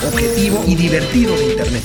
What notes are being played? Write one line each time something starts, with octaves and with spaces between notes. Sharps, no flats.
A#3
E3
C3
A4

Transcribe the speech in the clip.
Objetivo y divertido de Internet.